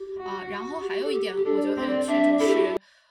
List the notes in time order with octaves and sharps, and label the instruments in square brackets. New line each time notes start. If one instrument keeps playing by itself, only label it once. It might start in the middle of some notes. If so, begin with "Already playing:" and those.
Already playing: [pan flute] G4
[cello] F#4
[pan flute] G4
A4
G4
G4
[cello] D4 [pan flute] A4
[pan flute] D5
C5
[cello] C4
[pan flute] D5
[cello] D4 [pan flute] E5
[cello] E4 [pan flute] A4
[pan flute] G4
F#4